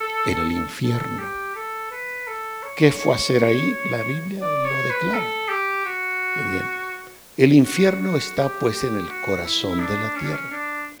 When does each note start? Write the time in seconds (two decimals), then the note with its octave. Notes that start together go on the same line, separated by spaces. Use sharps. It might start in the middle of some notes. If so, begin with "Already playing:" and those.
Already playing: A4
0.84 A4
1.19 G4
1.55 A4
1.92 B4
2.27 A4
2.63 C#5
2.98 C#5
4.42 D5
4.65 C#5
4.89 B4
5.14 A4
5.49 G4
5.85 F#4
7.64 F#4
8.00 F#4
8.37 G4
8.72 G4
9.08 F#4
9.44 E4
9.70 E4
9.80 D4
10.16 C#4
10.23 D4
10.31 C#4
10.52 D4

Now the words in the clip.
en el infierno. ¿Qué fue a hacer ahí? La Biblia lo declara. Bien, el infierno está pues en el corazón de la tierra.